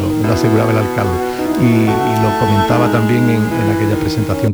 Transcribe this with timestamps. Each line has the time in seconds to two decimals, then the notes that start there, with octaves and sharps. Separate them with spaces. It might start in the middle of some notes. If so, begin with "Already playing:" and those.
Already playing: D#3 D#4
0.23 B2 E4
1.05 F#4
1.38 D#4
1.46 E4
1.87 A3 F#4
2.28 E4
2.68 G#3 D#4
3.10 D#4
3.50 E3 E4
3.91 D#3
4.32 C#4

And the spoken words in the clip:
lo, me lo aseguraba el alcalde. Y, y lo comentaba también en, en aquella presentación